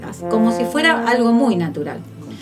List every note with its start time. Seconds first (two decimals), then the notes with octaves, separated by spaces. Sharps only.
0.21 F3
0.75 A#3